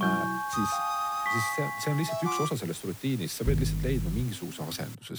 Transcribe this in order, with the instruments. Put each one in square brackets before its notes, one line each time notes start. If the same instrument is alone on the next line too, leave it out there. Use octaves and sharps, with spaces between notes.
[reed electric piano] B2 F#3 E4 [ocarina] G#5 [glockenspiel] C#6 G6
[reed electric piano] D2 [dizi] D#6
[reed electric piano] F5 G5
[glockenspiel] C#6 B6
[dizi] E5
[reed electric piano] F4 F#5 C6 [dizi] D6
[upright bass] G1 D#3
C4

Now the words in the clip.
-hmm. Äh, siis siis see, see on lihtsalt üks osa sellest rutiinist, sa pead lihtsalt leidma mingisuguse asenduse